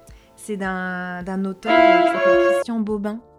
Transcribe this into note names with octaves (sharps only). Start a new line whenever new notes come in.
E4 F4 F5
F4 C#5